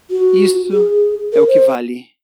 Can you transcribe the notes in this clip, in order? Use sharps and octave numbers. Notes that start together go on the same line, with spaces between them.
F#4
G#4
A#4
C5